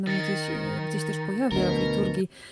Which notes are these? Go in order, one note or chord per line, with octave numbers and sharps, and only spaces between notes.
D#3 A6 A#6 C#7
D2 B2 A#4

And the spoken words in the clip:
nam gdzieś, e, gdzieś też pojawia w liturgii.